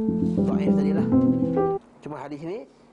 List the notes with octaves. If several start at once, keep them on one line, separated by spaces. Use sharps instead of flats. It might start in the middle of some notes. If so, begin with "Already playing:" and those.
Already playing: A3
F3
F3
F3 G3
F3
E3 G3
E3
B2 A3
B2 C4
E3 C4
E3
G4